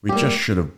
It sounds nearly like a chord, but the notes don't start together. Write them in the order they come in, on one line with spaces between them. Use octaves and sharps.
G4 G3 A#3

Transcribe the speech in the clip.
We just should have